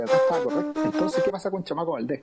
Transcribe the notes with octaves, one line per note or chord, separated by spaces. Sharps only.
C5
B4
D4
D#4
D#4
C5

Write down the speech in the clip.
verdad estaba correcto. Entonces, ¿qué pasa con Chamaco Valdés?